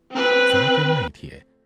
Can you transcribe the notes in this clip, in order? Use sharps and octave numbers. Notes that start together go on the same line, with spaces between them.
C4 B4